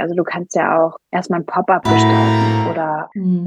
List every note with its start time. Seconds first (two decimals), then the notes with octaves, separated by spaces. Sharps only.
1.85 A2 A#3 C4 E4 F#4 B4 A#5